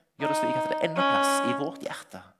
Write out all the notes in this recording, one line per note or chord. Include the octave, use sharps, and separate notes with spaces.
D#4
C#4